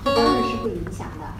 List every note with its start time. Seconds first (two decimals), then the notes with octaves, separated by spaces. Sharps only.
0.06 C#4
0.16 A#3
0.26 F#4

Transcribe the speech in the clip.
这当然是会影响的。